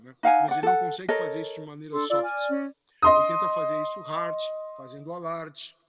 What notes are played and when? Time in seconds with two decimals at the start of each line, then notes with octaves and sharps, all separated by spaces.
0.23 D#4 F5 F#5 G#5
0.48 D5 F#5
0.63 A4 F#5
1.09 A4 A#4 C#5 D#5
1.92 D4 A4 C6
2.10 F4 D5 E6
2.23 G#5 F6
2.49 C#4
3.02 D#5 C6 D#6